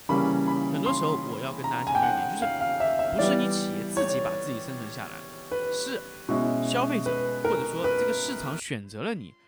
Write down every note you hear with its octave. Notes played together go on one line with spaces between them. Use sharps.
C#3 E3 G3 A#3 C#4 B5
B5
C6
A#5
G#5
G5
F#5
F5
F5
E5
E5
E3 G3 B3 D5
C#5
B4
B2 G#3 C#4 E4
B4
A#4
B4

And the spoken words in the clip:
很多时候我要跟大家强调一点，就是不是你企业自己把自己生存下来了，是消费者。或者说，这个市场选择了你，